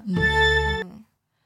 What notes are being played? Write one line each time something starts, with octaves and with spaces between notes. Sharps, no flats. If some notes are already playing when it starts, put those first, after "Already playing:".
D2 A4 A6